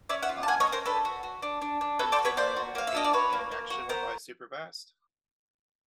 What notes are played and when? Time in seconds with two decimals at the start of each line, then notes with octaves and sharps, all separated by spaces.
0.09 C#4 D5 E5
0.23 E5 F#5
0.29 F4
0.43 A5
0.48 C#4 F#5 G#5
0.60 C#5 D#5
0.67 C#4
0.72 A#4 C5
0.86 D4 A4 B4
1.05 F#4
1.23 F#4
1.42 D4
1.62 D4
1.81 D4
1.99 A4 B4 C#5
2.12 C5 D5
2.19 F#4
2.25 B4 C#5
2.37 A#3 C5 D5
2.56 F#4
2.75 A#3 F5
2.87 E5
2.95 D4 D#5
3.05 D5
3.13 F#4 B4 C#5
3.33 A#3
3.51 A#3
3.70 F#4
3.89 B3 A#4 C5